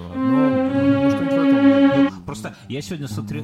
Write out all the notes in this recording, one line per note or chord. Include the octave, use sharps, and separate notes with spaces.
C4
C#4
C#4